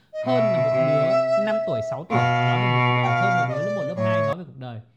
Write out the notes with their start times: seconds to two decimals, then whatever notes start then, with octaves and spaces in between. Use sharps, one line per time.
0.13 D#5
0.25 B2 E5
0.72 C3
2.10 B2 F5
3.02 G5
3.07 F5
3.49 D#5
3.53 D5
3.96 A2 C#5